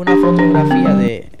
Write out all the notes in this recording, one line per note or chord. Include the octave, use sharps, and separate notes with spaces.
D4 G4
F3
D4
D3
C4
G3